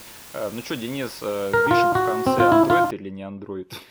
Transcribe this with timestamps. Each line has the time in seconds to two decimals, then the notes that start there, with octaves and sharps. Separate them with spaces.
1.54 A#4
1.71 F4
1.95 F#4
2.27 C4
2.40 F4
2.52 E4
2.70 F4